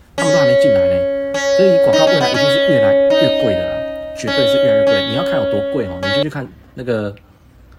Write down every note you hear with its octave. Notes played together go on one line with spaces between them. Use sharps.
C#4
C#4
D#4
C#4
B3
C#4
D#4
C#4
C#4
C#4